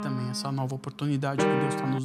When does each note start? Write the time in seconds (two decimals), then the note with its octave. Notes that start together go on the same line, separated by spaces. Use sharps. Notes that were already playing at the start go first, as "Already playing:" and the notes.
Already playing: G#3
1.38 D#3 G3